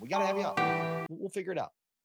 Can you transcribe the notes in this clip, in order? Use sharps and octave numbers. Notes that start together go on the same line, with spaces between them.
G3 A5 C#6
E3 G4 F#5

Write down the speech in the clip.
We got to have you out. We'll, we'll figure it out.